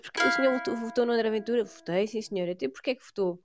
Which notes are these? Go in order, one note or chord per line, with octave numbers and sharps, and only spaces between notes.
E4 F5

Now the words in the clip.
porque o senhor votou, votou no André Ventura? Votei, sim senhora. Até porquê é que votou?